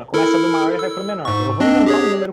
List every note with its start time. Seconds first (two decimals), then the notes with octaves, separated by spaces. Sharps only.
0.14 E4 A4 A#4
0.79 E6
1.25 G#2 C#6
1.60 C4 D4 D#5
1.86 G4 G#4 C#5